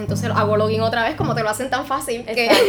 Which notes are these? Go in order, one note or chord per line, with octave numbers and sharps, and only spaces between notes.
G#2 D#3 G3 A#3
B2 D3 A3